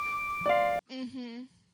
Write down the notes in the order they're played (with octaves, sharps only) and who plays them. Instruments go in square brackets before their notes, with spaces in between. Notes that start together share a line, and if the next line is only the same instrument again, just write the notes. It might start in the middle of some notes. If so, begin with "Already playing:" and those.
Already playing: [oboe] D6
[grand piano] D5
[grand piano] F5 [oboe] C6